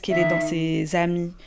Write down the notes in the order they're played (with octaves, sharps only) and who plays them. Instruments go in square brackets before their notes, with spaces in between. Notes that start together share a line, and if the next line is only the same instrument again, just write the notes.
[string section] D#3 [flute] E5